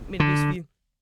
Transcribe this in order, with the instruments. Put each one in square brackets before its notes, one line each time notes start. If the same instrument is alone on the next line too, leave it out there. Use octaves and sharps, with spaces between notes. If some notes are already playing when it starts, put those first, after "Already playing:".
[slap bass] D3